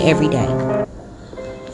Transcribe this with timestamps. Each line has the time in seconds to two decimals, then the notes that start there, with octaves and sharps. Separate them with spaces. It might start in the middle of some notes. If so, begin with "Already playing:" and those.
Already playing: F3
0.11 G#3
0.40 C3
0.69 G#3 D#5